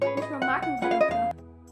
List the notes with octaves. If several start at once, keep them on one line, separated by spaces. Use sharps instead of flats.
C#4 F4 G#4 B4 C#5
C#5
D#5
F#5
F#5
C#4 F4 G#4 B4 F#5
F5
D#5
F5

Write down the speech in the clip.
Nicht mal Markenverdoppler.